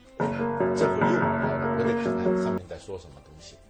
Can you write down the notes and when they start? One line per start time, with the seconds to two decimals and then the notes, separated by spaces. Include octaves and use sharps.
0.20 F#1
0.39 A#3
0.60 F#2
0.81 F#2
1.01 F#1
1.22 F#1
1.43 F#1
1.64 A#3
1.84 A#3
2.05 F#2
2.26 F#3